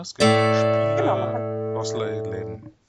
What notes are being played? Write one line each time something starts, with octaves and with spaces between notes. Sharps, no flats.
A2 A3 D5